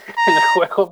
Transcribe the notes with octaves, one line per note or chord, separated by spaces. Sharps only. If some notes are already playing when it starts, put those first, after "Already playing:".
A#5